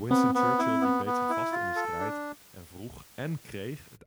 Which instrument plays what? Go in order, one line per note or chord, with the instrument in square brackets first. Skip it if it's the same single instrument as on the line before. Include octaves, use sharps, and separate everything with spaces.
[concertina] B3 [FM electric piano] C4
[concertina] B3
E4
B3
B3
E4
F4
A4
D4